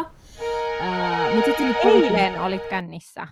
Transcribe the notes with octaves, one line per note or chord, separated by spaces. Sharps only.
A#4 D#5 F#5 G#5